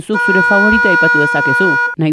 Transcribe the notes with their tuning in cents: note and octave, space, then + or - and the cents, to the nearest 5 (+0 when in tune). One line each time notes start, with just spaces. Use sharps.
B4 -45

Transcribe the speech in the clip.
zuk zure favorito aipatu dezakezu. Nahi